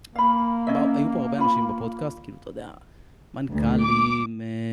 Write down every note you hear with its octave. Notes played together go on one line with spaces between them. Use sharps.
A#3 F5 B5
C#4 D#5 E5
F4 B5
D2
D6